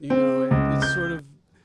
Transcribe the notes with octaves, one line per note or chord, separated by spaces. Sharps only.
C4
C#2
G6